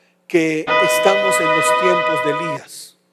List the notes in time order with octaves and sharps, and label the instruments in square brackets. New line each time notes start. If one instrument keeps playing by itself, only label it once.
[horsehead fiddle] B4 D#5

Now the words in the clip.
que estamos en los tiempos de Elías.